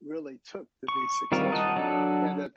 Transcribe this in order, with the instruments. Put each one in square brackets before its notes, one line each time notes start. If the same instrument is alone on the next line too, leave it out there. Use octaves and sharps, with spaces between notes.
[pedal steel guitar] C#6
D#3 G3 C4 F4 A#4
D#4 D#5 F#5 A5
F#3 D4 A4